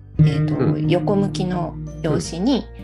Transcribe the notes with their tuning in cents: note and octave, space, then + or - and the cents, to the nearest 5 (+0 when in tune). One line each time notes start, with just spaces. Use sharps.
D#3 -30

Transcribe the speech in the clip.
えっとうん。横向きの用紙に